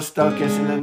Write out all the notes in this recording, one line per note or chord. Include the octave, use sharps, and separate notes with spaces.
G#3 D4
C#4
D4
C#3